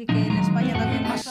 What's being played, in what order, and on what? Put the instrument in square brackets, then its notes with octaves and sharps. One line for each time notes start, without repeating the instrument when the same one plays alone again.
[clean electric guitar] A#2 F3 D4 D#4
D#2 F#3 G#3 D#4 A#5
B3 C4
F2 A2 F#4 A4
A3 C4 C#4 D#4 A4
B3 G4 A4 D#5 A5